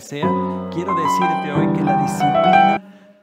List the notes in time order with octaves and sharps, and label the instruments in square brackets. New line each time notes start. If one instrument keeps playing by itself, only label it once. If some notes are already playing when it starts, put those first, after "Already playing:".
[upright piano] F#2 F#3 C4 B5
C6
B5
G5
E2 D3 G3
G5
F#5
E5
F#5
G5